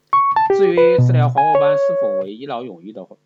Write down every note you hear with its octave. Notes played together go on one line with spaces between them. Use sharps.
C#6
A5
G4
B4
B2
G#5
C#5